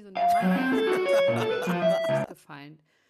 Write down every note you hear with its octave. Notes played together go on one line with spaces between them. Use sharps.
F5
F#3
C4
A4
F#4
C#5
A#2
A4
B4
F3
E5
C#2